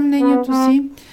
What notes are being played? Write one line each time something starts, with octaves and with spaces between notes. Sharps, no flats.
B3
C4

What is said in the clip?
мнението си.